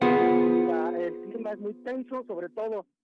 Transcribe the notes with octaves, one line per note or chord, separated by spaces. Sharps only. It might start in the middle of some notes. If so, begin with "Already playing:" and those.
B3 F4 G#4 B4 C5 F#5